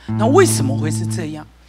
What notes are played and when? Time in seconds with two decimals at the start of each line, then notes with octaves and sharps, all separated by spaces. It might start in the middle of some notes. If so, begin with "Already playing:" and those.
0.09 A2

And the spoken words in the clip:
那为什么会是这样？